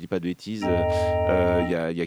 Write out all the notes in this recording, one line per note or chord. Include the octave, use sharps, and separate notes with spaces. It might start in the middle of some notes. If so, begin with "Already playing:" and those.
E2 G2 A4 D#5 G5 A#5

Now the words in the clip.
dis pas de bêtises, euh, euh, il y, a,